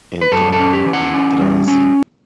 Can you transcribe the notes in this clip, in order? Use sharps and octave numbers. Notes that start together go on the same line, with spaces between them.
B4
F#2 A4
A4
C#4
G4
E3
F#5
C#4
G3
C#4